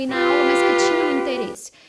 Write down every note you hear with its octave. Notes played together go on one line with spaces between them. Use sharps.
F4 G4 B4